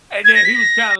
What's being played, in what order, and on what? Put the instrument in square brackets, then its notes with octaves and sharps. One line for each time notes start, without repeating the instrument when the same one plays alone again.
[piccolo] G#6
A#6
B6
A#6